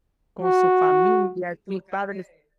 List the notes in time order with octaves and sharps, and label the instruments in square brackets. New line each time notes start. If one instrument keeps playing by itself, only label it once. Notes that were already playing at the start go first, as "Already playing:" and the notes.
[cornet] F#4